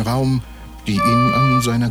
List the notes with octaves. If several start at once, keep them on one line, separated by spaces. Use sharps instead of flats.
D5